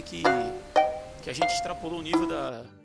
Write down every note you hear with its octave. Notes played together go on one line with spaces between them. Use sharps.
G3 F#4 F5
D#5 G5
F5
E4